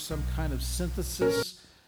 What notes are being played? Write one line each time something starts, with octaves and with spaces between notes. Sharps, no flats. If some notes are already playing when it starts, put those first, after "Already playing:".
B1
A#2 C#4 A#4